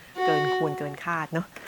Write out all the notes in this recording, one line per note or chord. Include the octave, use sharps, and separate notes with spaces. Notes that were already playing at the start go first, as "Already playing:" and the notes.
F#4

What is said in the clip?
เกินควรเกินคาดเนาะ